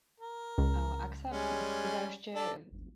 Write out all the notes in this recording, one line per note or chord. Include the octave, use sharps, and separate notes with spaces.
A#4
C#2
G3 G#3 C#4
D4 A4 D5